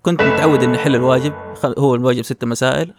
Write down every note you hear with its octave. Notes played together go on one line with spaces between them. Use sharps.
F#1 A3 B4 B6 E7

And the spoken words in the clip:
كنت متعود إني أحل الواجب. هو الواجب ست مسائل.